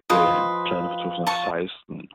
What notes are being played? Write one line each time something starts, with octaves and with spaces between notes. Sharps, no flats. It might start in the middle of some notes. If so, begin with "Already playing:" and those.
F3 B4 C5 D#5 G5
A5 C#6